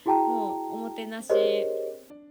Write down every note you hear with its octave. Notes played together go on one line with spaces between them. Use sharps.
E4 F#4 G#4 G5 A5 A#5
G4 G#4 A#4 C5 C#5 D#5